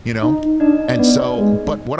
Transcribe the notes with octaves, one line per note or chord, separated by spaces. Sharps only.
D#4
D4 D#4 D#5
D5
B3 D#4 D#5
G#3